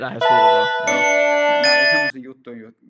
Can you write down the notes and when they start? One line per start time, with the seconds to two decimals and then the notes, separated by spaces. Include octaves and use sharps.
0.21 B4 E5 A5
0.88 D4 C#7
1.64 A6 D#7